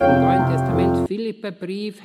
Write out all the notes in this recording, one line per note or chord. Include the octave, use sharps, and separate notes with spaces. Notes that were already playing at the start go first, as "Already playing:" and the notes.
Already playing: F2 C#5 F5 G5
C3
C3
F2